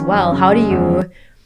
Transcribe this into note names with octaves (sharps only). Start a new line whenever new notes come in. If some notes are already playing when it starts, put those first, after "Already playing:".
Already playing: D#3 F#3 C#4
F#2
C#3
G#3
E2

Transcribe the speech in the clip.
well. How do you,